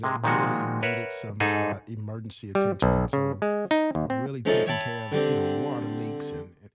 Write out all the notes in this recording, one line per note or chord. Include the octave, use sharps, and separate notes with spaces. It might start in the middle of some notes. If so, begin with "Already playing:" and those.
C3 G#3
A#2 D#3 F3 G#3 F#4
A#4 B4 C#5 E5 F#5
G#2 D#4 G#4 A4 G#5
G3
B1
C#3
G#3
D#4
D#2
C4
F3 G#3 C#4 D#4 A4 E5
C#5 E5 G5 A5 B5
D3 G3 C4